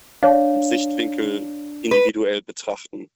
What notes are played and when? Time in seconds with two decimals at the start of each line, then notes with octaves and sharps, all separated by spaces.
0.23 D4 C#5 F5
1.91 B4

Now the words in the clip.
Sichtwinkel individuell betrachten.